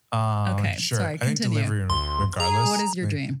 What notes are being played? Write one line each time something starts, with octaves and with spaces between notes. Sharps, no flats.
D2 C6
G#4 A#5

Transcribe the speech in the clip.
Um, Okay, sure. sorry, I think delivery, regardless. What is your like, dream?